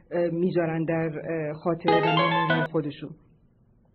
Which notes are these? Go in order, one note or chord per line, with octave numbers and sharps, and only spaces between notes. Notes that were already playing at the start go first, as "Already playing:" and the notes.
G#4 D#5
A4 F5
C#5 C6
A5
B3 C5 E5 F#6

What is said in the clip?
می‌ذارن در خاطره و مموری خودشون.